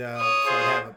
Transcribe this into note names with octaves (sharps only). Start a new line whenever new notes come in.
C#5 D#6
F4 G#4 C5